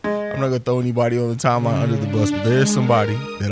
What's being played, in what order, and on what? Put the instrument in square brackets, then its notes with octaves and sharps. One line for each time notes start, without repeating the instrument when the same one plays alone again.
[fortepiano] G#3
[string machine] C#3
D4
G#3
A#4
D#6